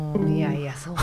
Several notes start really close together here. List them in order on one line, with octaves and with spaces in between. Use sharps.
G#3 G3 D#3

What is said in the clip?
うんいやいやそうね。